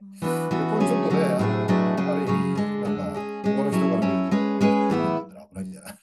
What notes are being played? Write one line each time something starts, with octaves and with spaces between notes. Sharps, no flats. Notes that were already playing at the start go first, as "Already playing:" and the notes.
E3 B3 D4 F#4 B4
E3 B3 D4 F#4 B4
D3 F#3 A3 C#4 G#4
D3 F#3 A3 C#4 G#4
A2 F#3 A3 D4 G#4
A2 F#3 A3 D4 G#4
C#3 F#3 C#4 G#4
C#3 F#3 C#4 G#4
D3 G#3 D4
D3 G#3 D4
G#3 C#4 G#4
G#3 C#4 G#4
F#3 C#4 E4 A4
F#3 C#4 E4 A4
G#3 C#4 G#4 B4
G#3 C#4 G#4 B4
A2 E3 B3 E4